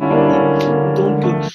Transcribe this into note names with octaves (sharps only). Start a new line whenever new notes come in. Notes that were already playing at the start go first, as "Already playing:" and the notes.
Already playing: D3 G3 C#4 D4 E4 F4
G3 A#3 D4
D3 C#4
G3
D3 A#3
G3
D3
A3